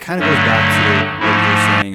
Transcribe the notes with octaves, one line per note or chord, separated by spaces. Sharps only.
G2 D3 F#3 A3 C#4
D#4
G#2 F3 A3 E4